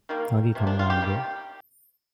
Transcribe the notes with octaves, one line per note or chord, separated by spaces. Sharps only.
D#3 G3 A#3
C3 F3 A#3
D4
F4
G4
D#3 G3 A#3